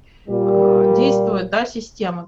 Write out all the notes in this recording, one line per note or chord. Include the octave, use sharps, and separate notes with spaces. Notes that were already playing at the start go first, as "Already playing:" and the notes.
A#2 G3